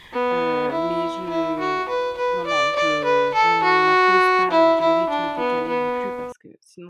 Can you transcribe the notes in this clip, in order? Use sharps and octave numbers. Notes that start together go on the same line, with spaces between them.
B3
E4
E4
F#4
B4
B4
D5
D5
B4
A4
F#4
E4
E4
D4
B3
B3